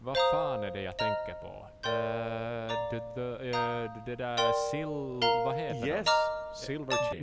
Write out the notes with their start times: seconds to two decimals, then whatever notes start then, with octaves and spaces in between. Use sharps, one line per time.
0.15 C5 F5 A#5 D#6
0.99 D#5 A#5 F6
1.83 A#4 D5 G5 C6 G6
2.69 D5 F5 A#5 D6
3.53 F5 A#5 D#6 G6
4.37 A#4 D5 G5 C6
5.22 A#4 F5 A#5
6.06 D#5 A#5 D6 F6
6.90 D5 A5 D6